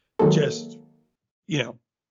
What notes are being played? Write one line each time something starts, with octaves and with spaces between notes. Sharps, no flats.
D#3 F#3 G#3 A#3 A4